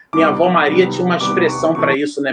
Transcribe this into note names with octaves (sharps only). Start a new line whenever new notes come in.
C2 C3 D#3 G3 B3 D6
C2 C3 D#3 G3 B3
C2 C3 D#3 G3 B3 D6
C#6
C3 E3 A3 C#6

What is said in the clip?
Minha avó Maria tinha uma expressão para isso, né?